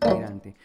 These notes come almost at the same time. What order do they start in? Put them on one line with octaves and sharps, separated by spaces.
D4 A#3 E3 F#3